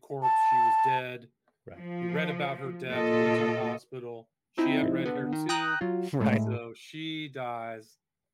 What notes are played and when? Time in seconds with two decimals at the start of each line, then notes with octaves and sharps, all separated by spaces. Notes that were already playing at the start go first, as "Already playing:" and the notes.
0.22 A5
1.77 F3
2.90 A#2 F4 A4 D#5
4.57 F3 C4 D#4 E4
5.05 D3 B3
5.33 D#3
5.49 G5 A#5 D#6 F#6
5.81 F#3 F4
6.20 A2 G#3 A3